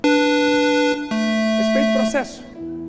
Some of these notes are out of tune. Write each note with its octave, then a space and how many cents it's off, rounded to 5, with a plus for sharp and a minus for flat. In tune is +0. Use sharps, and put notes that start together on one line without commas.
D4 +0 B4 -5
A3 +0 E5 +0